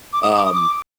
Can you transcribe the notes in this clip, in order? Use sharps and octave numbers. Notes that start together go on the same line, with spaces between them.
D6
D#6
D6
D#6
D6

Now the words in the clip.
Um,